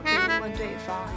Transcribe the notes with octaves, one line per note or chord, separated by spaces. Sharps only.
D#4
F#4
E4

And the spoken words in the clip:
我可以问对方，